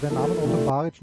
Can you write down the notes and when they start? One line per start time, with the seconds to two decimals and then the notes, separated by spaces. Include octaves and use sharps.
0.10 F3 A#3 D#4 A4
0.44 C3 D#3 A3 D4 F4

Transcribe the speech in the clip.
den Namen Otto Baric